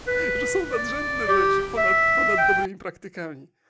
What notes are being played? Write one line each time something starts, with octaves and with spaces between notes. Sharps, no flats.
B4
D5
G4
E5
G5